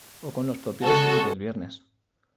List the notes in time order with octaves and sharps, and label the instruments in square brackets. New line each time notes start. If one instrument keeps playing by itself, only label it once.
[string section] C#3 G#3 F#4 A4